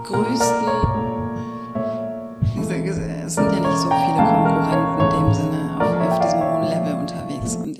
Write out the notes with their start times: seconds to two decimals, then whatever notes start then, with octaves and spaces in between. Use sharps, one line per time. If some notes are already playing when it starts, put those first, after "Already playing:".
Already playing: A#2 A#4
0.13 A#2 A3 A#4
0.40 A#4 D5
0.67 C#5
0.94 A#2 A3
1.75 A#2 A3 C#5 E5
2.57 C#2 C#3 E3 A3
3.37 C#2 C#3 E3 A3 A#4 D5
3.65 C#5
3.91 G5 A#5
4.18 C#2 C#3 E3 A3 F5 A5
4.45 A#4
4.72 C#5
5.00 C#2 C#3 E3 A3 C#5
5.80 A#2 F3 A3 A#4 D5
6.00 C#5 E5
6.11 G5
6.20 D5 F5
6.41 C#5 E5
6.61 A#2 F3 A3
7.42 A#2 F3 A3